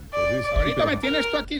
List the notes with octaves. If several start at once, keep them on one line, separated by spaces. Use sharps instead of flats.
D5
D5
A#4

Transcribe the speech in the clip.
entonces. Ahorita me tienes tú aquí